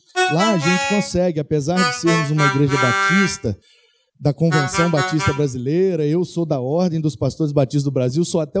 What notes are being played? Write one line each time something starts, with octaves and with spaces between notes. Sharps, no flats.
F#4
E4
C#4
B3
A3
G3
G3
F#3
G3
F#3
G3